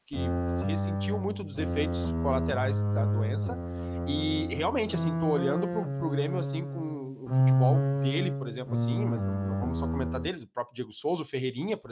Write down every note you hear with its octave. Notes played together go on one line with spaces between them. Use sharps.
F2
G2
F2
E2
G#2
F2
E3
F3
C#3
C3
C#3
A#2
G2
E2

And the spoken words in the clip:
que se ressentiu muito dos efeitos colaterais da doença. E realmente, assim, tô olhando pro, pro Grêmio, assim, com o futebol dele, por exemplo, assim, mas não, não vamos só comentar dele, do próprio Diego Souza, o Ferreirinha, por